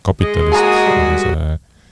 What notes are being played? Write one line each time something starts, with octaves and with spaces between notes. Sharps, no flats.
G#3 D#5
A#3 F#4 G#4 G#5 A#5 D#6
G3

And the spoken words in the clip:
kapitalist oli see,